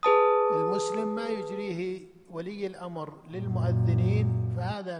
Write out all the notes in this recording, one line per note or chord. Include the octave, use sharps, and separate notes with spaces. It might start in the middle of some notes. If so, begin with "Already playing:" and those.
G#4 B4 A5 D#6
F#2 A#2